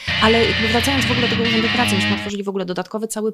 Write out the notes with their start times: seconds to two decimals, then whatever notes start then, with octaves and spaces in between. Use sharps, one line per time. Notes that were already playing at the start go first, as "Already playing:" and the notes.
0.08 F2 D4
0.98 G2 B2
1.45 E3
1.65 G#2